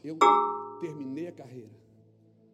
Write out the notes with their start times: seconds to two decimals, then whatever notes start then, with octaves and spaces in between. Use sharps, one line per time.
0.21 D4 F#4 G#4 A#5 D6 E6